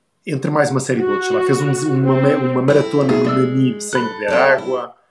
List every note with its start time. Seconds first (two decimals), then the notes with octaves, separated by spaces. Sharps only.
0.98 F#4
2.03 C4
2.68 C4 E4 A4 C5
3.09 A3 A#3 D#4 G#4
3.24 G#3 A3 D5 E6
3.93 A4 B5 F#6
4.28 C4 A4 D5
4.58 E4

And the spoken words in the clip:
entre mais uma série de outros. Sei lá, fez um, uma, uma maratona no Namib sem beber água,